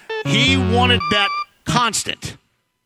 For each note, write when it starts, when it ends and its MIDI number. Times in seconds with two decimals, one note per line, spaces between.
0.10 0.21 69
0.25 0.45 49
0.47 0.98 42
1.00 1.42 86
1.69 1.78 51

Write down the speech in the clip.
he wanted that constant.